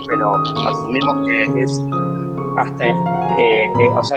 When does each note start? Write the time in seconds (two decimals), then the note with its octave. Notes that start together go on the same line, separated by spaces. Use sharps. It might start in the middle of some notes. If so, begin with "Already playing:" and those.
Already playing: C#4 C#6
0.11 D#3 D#6
0.34 D#6
0.55 A#3 C#6
1.02 C#4 D#6
1.47 C#3
1.92 F3 D#6
2.37 C#3 C#6
2.83 F3 A#5
3.06 F5
3.14 F#5
3.21 G#5
3.29 F#3 A#5
3.52 A#5
3.74 A#2 B5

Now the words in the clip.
pero asumimos que es hasta, o sea,